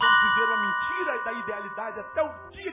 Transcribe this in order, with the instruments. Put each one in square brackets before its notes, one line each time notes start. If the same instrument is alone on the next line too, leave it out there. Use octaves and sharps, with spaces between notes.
[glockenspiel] B5 C6 D6 F#6 A#6 F#7